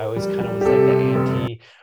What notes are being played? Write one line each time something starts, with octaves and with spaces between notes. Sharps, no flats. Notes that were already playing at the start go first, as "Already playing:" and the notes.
Already playing: A#4
G3
G3
G4
C3 A4
C3
G1